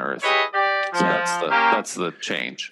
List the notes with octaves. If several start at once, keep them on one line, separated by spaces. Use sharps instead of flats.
E4 G4 G#4 B4 C#5 D#5
G4 D5
F3
A#3 C#4 G4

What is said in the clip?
earth. So Yeah. that's the that's the change.